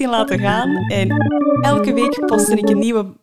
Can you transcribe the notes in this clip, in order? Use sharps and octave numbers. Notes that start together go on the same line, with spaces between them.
C#4 F#5
G#5
B2
A5
F#3
F#3
A2
A2
D4 A5
G#5
D4
F#5
C#4 D5
B2
G#3
C#4
D4 C#5
B4
D4
F#4
G#3 G#4
G#3
C#4 A4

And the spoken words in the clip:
in laten gaan. En elke week postte ik een nieuwe